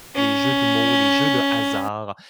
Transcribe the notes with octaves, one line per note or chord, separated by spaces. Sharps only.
C#4